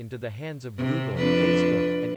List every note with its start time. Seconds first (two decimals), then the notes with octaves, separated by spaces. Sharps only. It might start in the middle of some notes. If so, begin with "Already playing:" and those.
0.78 C3
1.16 F2 D4 B4